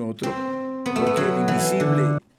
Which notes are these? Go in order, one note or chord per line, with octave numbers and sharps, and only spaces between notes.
C4
B3
A3
B3
F#3
E3
D3